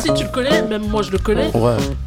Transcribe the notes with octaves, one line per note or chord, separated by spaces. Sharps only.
C#3 D#5
F3 A3 D#5
C#3
F3 A3
C#3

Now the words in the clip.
si tu le connais, même moi je le connais, Ouais.